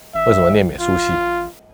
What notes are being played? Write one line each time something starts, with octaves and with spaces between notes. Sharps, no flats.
A1 E5
F4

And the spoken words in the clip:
为什么念美术系？